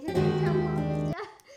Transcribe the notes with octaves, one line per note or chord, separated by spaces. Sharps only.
G4
D#2 D#3 G#3 F#4
G4
D4